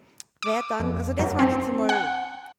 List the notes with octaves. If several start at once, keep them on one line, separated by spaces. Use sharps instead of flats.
D6
F2
F#2
C4
F#5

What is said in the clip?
Wer dann, also das waren jetzt einmal